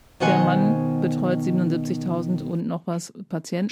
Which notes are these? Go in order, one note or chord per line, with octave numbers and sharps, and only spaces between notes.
B2 D#3 C5 F#5 G#5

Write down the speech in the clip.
Der Mann betreut 77.000 und noch was Patienten.